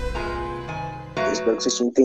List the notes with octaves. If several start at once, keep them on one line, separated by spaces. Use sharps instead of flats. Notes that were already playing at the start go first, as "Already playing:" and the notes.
A#2 G#3 F4 G#5 A#5
D#3 G#5
F#3 A3 F#4 B4 F5 A#5